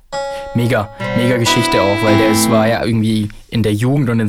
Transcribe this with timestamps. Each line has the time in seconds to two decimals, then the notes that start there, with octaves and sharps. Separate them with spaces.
0.13 C#4
1.00 B2 G3 C4
1.46 B3 D4 E4 F#4 B5
2.07 D#2 A2 E3 A3 C4